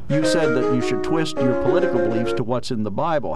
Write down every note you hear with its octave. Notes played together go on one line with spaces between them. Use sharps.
C#5
D#4 C5
A#4
G#4
F#4
C#4 G#4
F4
F4 F#4
C#5
C5
F4 C5
A#4
C5
A#4